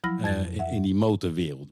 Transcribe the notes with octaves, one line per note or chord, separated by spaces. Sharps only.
F3 F#3 E4 B5 F6 A#6
F2 G#6 A6
E5 F#5